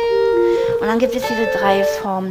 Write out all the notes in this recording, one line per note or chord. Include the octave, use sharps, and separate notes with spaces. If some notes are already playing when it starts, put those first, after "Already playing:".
Already playing: A#4
G4
F4
C5
A4
A#4
C5
A#4
C5
A4 D5
C5
D5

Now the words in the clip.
Und dann gibt es diese drei Formen.